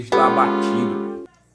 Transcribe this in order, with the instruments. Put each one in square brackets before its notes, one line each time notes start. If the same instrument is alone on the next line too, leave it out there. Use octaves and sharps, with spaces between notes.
[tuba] G#3 [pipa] B3 [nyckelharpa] C#4 F4 [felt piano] G4 A4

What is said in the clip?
está abatido.